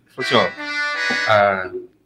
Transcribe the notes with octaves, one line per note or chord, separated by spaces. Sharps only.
E4 F#4 G4
D4
D4 D#4 F#4 G#4 B4 F#5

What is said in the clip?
Falou assim, ó. ah,